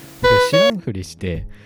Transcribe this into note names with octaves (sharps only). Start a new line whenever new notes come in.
B4
C#5